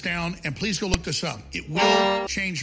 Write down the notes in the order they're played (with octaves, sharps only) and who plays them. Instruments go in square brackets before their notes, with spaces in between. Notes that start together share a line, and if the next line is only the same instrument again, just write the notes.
[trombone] G3 [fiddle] A#3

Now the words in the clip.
down and please go look this up. It will change